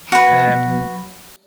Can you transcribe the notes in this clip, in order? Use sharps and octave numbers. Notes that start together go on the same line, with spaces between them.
F#4 B4